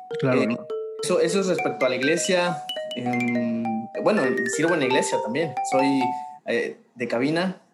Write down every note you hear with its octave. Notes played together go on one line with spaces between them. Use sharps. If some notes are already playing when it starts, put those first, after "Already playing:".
Already playing: F#5
A#4
D#5
A4
A4
A4
F#5 D7
C7
C5
G6
D#5
F#7
F#5
F#7
D#5
F#7
F#5
C7
D7
C7
D#5
G5
D#5
A6
G4 A#6
A#6
A6
A#4
F#6
G6
G4
A5
C5 A#5
F#5
G5
F#5
A5
F#5 A5